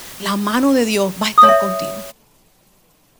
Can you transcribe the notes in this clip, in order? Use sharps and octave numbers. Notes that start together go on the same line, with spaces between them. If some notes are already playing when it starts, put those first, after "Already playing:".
D#6
C#5
E5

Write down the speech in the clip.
la mano de Dios va a estar contigo.